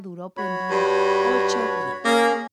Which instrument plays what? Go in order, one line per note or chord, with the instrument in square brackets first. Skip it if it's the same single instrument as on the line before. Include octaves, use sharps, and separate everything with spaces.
[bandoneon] F#4 C#5 B5
[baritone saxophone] G2
[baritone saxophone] A#3 [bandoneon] C#4 G#4